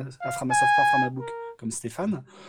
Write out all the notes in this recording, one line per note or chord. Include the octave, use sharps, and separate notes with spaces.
F5
G#5
A#4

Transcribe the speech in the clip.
à Framasoft par Framabook, comme Stéphane.